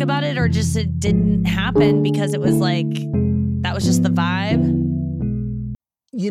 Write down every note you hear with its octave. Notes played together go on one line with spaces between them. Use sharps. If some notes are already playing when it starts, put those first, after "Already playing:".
Already playing: D3 G#3 C4 F4
F2 C3 E3
G#1 G#2 F3 G#3
D3 A3 D4 G#4
D3 A3 E4
F2 C3 G#3
G#2 F3 B3
E2 D3 F3 B3 E4
B1 B2 G#3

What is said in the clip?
about it, or just it didn't happen because it was like, that was just the vibe? you